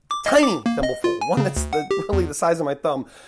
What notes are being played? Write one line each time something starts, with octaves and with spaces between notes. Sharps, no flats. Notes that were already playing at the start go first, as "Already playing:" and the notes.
D6
D#5
D6
A#3
D#5
F4
G#5
C#3
D2
F#5
G4
E2